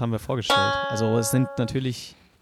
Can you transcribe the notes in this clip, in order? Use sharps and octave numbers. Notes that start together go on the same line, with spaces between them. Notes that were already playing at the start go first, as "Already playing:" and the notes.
C#4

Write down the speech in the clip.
haben wir vorgestellt. Also es sind natürlich